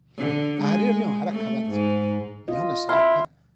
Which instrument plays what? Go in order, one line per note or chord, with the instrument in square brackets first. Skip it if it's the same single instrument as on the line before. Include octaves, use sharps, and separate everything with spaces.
[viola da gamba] D3
G#3
A3
G#2
[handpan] F4 D#5
[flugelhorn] E4 [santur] C6 [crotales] F6